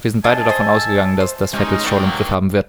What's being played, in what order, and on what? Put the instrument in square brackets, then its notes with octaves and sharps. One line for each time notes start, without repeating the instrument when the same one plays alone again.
[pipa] C#4 D4 D#5 [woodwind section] E5 G#5 A5
[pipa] G#4 C5 D#5
C5
[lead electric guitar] G#3 [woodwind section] C#4 D#4 [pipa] G4
[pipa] D3 A4 C#6 [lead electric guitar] B4 G5
[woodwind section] F#3 A#3